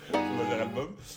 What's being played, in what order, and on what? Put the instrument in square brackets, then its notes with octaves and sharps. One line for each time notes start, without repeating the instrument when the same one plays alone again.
[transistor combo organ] G2 G3 F4 [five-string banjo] B3 D5 F#5 [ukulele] D#4 [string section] G#4